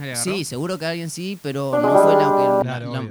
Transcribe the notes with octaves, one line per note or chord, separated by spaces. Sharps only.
D4
G#3
G3